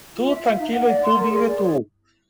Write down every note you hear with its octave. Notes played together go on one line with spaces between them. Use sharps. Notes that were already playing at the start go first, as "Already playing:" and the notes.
F4
E5
F5
D#4
F#5
D5
C6
A#4
G#4
D5
C#5